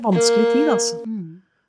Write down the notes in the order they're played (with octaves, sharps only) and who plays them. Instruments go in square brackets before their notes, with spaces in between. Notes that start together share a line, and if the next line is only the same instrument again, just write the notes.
[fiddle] A#3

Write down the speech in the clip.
vanskelig tid, altså. Mm.